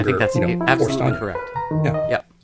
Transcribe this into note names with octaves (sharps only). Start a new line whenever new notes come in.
C5
F3
E4
E5
F6
B4
A#5
D#3
D#5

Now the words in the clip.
I longer think that's you know forced absolutely on you. correct. yeah. Yeah.